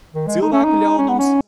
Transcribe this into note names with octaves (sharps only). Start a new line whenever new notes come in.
D#3
G#3
D#4
C#4
D#4
C#4
B3
C#4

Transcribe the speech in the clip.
Cilvēku ļaunums